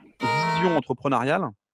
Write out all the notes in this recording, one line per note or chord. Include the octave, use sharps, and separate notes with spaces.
G#3 A#4
A3